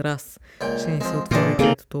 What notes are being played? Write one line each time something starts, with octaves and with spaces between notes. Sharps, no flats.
C#2 A#2 G5
F3 G#3 C4
E2 A#2 E3 D4 F4 G4 D#5
C3 D#3 A#3 G#4 A4 A#5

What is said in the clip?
раз ще ни се отвори третото